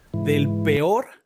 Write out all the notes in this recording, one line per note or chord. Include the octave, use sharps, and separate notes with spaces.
G#2 E3